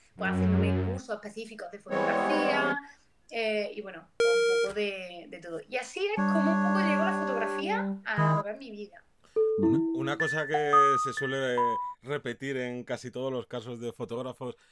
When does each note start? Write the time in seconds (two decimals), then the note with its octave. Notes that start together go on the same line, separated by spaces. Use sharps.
0.16 F#2
1.90 E3 G3 G#3 B3 C4 C#5
4.20 A#4
6.17 G3 D4 C#5
8.18 D#3 G#3 E4 G#4
9.36 A4
9.63 E4
10.20 A6
10.54 F#5
10.73 D#6
11.17 A6
11.58 B5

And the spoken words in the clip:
pues haciéndome cursos específicos de fotografía, eh, y bueno, pues un poco de, de, todo. Y así es como un poco llegó la fotografía a lo que es mi vida. Una cosa que se suele repetir en casi todos los casos de fotógrafos